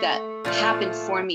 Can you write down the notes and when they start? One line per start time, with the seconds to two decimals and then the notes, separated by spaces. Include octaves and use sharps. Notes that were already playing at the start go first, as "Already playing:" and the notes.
Already playing: A3
0.45 A#2 F3 A3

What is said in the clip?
that happen for me,